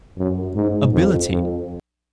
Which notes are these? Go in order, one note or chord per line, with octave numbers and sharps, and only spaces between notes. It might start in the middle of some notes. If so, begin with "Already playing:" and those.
F#2
G#2
F2
F2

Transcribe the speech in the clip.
Ability.